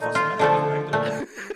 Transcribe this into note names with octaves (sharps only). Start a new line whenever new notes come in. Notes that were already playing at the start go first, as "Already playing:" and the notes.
Already playing: A#2 A3 D#4
F4
D3 F3 A3 A4
A#2 A3